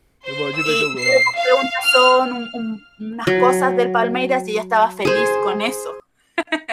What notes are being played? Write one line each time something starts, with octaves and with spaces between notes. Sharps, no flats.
C5
E6
C7
F5
F6
F#3
G#4 C5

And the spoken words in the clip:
O Valdívia Y yo le lá. compré un tazón, un- un- unas cosas del Palmeiras y ella estaba feliz con eso.